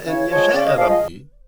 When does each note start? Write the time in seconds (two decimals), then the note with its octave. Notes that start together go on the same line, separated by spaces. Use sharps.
0.07 C#3 C#5
0.31 F3 G#3 C#5
0.53 C#3 D5
0.66 D#5
0.77 F3 G#3 F5
0.89 D#5